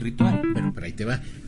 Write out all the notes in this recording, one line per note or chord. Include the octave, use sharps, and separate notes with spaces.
A#2 G3 A#3
D4
E4
D3 G3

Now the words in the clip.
ritual? Bueno, pero ahí te va.